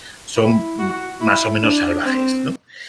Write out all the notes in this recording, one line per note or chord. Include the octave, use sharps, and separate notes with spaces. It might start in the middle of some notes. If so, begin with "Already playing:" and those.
E4
F#4
E4
D4
C4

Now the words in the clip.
son más o menos salvajes, ¿no?